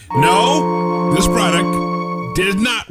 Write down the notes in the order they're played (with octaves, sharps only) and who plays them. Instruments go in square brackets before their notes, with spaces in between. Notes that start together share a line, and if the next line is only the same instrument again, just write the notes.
[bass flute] F3 [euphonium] D4 [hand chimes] A4 A#5 [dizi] C#6